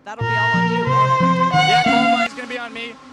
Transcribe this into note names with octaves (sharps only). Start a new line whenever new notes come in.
A#2 A#4
F3 A#3
C3 C5
F3 C4
D#3 F#5
A#3 C#4 F5